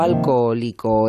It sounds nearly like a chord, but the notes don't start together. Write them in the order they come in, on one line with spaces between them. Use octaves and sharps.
F3 A#3 C3 D#3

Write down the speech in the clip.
alcohólico,